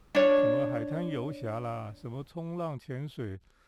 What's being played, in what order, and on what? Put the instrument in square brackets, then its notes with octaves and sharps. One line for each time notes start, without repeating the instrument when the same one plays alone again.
[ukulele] D4 C#5